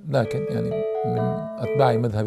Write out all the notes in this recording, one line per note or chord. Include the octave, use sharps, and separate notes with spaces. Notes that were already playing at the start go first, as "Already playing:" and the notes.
A4 D5
D5
A4 E5
F#5
A3 E5
A4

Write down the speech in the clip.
لكن يعني من أتباع مذهب